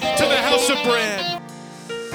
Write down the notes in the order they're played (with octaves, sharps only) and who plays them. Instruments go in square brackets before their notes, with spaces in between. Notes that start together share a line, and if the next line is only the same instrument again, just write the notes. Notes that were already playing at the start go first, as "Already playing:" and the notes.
[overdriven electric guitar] C4 [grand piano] D#5
[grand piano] D5
[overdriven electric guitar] A#3 [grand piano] C#5
[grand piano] C#5
[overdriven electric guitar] B3 [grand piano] D5
[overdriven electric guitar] C4 [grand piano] B4
[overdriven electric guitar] C#4 [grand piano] B4
[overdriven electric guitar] D4
D#4
F4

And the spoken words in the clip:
to the house of bread.